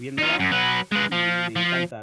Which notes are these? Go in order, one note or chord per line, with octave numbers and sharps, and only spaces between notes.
D#4 F4
F#2
F#3 B4
G#3 B4
F3
F3